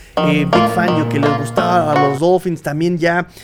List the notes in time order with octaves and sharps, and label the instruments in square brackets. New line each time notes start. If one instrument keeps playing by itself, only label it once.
[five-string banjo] D#3 [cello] F3
[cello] A2 [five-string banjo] A#3 F4
[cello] A#2 [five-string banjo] D#3
[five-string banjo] A#3 F4
[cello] A#2 [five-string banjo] A3
[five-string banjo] C4 F#4